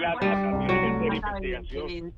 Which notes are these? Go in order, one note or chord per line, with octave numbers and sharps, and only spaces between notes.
G3 D4
C2
F#3
A3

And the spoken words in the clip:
la data, tiene que hacer investigación.